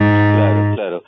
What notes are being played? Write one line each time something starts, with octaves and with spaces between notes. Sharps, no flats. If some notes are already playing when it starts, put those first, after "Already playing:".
Already playing: G#2